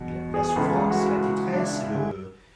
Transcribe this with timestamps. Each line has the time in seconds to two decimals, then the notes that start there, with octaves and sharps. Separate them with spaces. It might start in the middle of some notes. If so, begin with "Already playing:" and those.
Already playing: E2 B2
0.34 G#4
0.44 G#4
0.56 C#2 C#3 E3 G#3 A4
0.91 F#4
1.54 D4
1.58 E4
1.95 D3 G#3